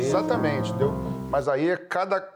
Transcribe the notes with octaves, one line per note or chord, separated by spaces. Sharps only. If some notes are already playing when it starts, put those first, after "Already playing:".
Already playing: F3
D#4
A2
F3
C2
C2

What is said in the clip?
Exatamente, entendeu? Mas aí é cada,